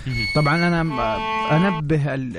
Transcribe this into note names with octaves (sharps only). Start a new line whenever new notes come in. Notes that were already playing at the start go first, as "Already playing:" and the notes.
C#7
A3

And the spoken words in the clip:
طبعا أنا أنبه